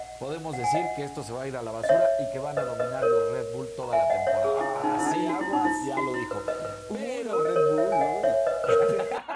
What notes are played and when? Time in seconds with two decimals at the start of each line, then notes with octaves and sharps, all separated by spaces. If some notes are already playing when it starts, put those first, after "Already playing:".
Already playing: D#5 F#5
0.53 F#5
0.64 G#5
0.75 D#5 F#5
1.83 D#5
1.89 C#5 E5
2.57 B4 D#5
2.80 B4 D#5
3.02 A#4 C#5
3.83 A#5
3.93 E5 G#5
4.10 D#5 F#5
4.27 C#5 E5
4.44 G#4
4.61 E4
4.84 D#4
4.99 E4
5.06 D#4
5.29 F#4
5.41 E4
5.53 D#4
5.65 E4
5.97 F#4
6.14 E4
6.31 B4
6.48 B4 D#5
6.65 B4
7.33 A#4
7.45 D#5
7.56 A#4 C#5
7.78 C#5 E5
7.92 G#5
8.01 D#5 F#5
8.23 C#5 E5
8.47 B4 D#5
8.64 B4
8.68 A#4 C#5